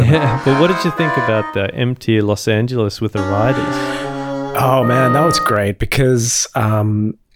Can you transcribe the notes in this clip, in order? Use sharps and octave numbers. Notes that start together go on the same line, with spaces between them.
D#3 F3 A#3 C4 C#4 D#4
A3 C4 D#4 F4 G5 G#5
G#3 E4 C5 F#5 D#6
G#4
E4 F4 B4 D5
D#4 D#5
C#4 D4
C3
C#3
A#1 D3 D#3 F3 D#5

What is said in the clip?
Yeah, but what did you think about the empty Los Angeles with the riders? Oh man, that was great because um,